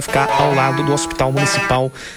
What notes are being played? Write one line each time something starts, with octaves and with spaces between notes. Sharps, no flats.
A3
C3
E3
G3
G3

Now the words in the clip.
ficar ao lado do Hospital Municipal